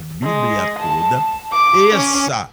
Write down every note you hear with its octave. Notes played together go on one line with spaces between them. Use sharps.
G#3
A5
D6
C#4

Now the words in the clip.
Bíblia toda essa,